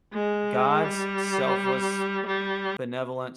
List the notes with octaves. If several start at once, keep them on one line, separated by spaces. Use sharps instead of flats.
G#3
G3
G3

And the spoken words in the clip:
God's selfless benevolent